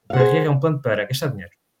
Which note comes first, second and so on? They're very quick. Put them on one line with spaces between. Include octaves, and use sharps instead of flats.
F5 F#5 C5 G#4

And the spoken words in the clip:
O PRR é um plano para gastar dinheiro.